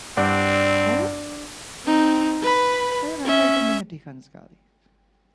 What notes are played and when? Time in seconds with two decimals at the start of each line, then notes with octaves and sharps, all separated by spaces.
0.17 G2 C4 D4 D5 F#5
1.85 C4 D#4
2.42 B4 B5
3.25 C#4 E5